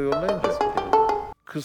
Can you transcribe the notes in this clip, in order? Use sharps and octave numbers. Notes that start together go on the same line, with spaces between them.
E5
D#5
D5
G#4
G4
A4
G#4